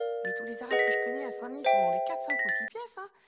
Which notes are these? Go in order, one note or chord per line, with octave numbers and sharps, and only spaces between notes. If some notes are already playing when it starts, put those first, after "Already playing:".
Already playing: A#4 D5 F5
A6
G#4 B4 D#5 F#5 A#6
B6
A#6
C5 E5 G5
B6
A#6
A6